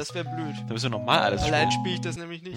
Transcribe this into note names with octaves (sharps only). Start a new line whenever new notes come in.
B2
B3 F#5
G#3
B2
B2
B3 D#5
G#3
C#5
B2
F#5
B2
B3 G#5
G#3
B2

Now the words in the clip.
das wäre blöd. Dann müssen wir nochmal alles Allein spielen. spiele ich das nämlich nicht.